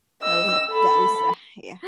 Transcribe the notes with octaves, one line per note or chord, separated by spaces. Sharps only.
D#5 E6
A4 B5